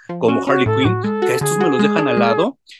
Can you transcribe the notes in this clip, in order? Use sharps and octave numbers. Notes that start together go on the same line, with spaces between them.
F3
F4
C#4 F#4
C#4 F#4
A2 A4
A2 F#4
G#3 A4
F#4
D3 G#4
F#4
G#3
D4
G#3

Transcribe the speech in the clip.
como Harley Quinn, que a estos me los dejan al lado.